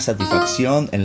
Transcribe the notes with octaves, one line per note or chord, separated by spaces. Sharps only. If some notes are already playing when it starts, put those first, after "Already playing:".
D#4
F4
D#5